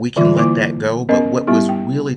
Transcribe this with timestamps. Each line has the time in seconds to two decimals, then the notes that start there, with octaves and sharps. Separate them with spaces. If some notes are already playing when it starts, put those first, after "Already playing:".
0.16 D3 E3 G3 F4
0.36 D3 A#3 E4 D6
1.09 B3 C#4 A#4 D#5
1.47 G3 B3 E4 G4
1.69 G5